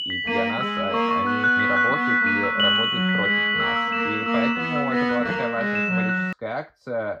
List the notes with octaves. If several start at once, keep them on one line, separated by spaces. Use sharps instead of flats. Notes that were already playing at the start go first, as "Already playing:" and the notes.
Already playing: F#7
B6
A#3 D#7
D#7
G#3 E6
E6
A#3 C#6
C#6
B3 F#6
F#6
B6
F#6
B3 C#6
B6
A#3 D#7
E6
G#3 F#7
F#7
F#3 B6
B6
G#3 B6
B6
A#3 E6
E6
A#3 E7
E7
A#3 E6
E7
B3 E7
E6
B3 A#6
F#6
A#3 F#6
E7
G#3 A#6
E7
F#3 F#6
F#6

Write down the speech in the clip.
И для нас а, они не работают или работают против нас. И поэтому это была такая важная символическая акция.